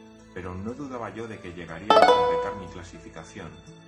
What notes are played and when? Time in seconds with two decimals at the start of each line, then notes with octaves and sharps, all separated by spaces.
1.90 A4
1.96 E5
2.02 F#5
2.08 B4